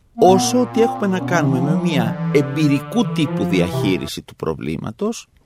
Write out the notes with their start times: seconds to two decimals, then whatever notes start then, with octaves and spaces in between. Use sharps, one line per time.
0.18 A#3
0.28 A#2 B3
0.74 C4
1.20 B2 C#4
1.31 D#3 D4
1.43 E3 C#4
1.54 F3 C4
1.66 E3 F#3
1.89 D3 F3
1.99 D#3
2.08 D3 E3
3.04 E3
3.27 F3
3.50 E3
3.73 C3